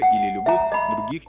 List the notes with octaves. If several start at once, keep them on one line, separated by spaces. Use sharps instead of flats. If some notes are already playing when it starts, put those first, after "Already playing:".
F#5
E5 A#5
D#5 B5